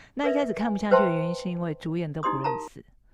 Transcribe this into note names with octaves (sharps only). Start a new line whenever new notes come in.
A#4 B4 D5 E5 F5
G#5
B4 C5 E5 G5 A5 C6
D#4 E4 G4 D5 C6 D#6
A#4 F5 A5 A#5